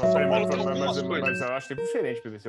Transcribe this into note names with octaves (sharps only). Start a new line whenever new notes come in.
G#2 F#3 E5
G6 E7
A#4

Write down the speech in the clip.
Não, peraí, mas, mas, mas, mas, eu acho que é diferente, PVC.